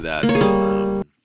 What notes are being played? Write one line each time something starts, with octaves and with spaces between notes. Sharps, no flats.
A#3
C#5
G#4
G3